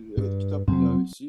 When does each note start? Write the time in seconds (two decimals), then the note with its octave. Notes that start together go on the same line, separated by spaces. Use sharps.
0.17 G2
0.68 F2 C3 F#3 C4